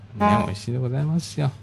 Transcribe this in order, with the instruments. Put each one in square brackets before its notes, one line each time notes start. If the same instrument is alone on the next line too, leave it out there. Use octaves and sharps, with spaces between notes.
[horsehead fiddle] G#3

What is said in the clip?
ね、美味しいでございますよ。